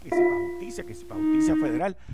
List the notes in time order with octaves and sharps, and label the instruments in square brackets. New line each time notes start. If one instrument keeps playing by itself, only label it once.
[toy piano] F4 F5
[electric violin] D#4